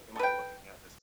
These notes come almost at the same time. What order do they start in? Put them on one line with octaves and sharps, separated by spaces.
A4 B4 G5